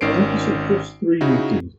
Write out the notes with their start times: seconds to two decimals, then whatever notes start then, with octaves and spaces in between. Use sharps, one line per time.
0.01 G#1 D#3 C#4 C7 D7
1.21 C#3 D#4 E4 F#4